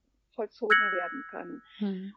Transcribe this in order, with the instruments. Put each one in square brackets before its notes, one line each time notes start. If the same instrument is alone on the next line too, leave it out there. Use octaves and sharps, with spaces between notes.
[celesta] E6 F#6 G#6 A#6 C#7 F#7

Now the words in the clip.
vollzogen werden können. Mhm.